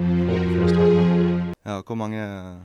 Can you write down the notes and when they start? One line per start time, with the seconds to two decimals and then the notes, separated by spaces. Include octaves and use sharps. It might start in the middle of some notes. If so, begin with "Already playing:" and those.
Already playing: F2 F3
0.25 F#4 A#4
0.59 G#4